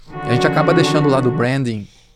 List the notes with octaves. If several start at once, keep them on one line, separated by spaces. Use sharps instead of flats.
D3 D#3 F3 C#4 D4 F#4